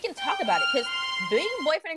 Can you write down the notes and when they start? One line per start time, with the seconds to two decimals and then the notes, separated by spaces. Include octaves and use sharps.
0.19 G5
0.50 F6
0.91 C6
1.33 C6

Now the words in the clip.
can talk about it because being boyfriend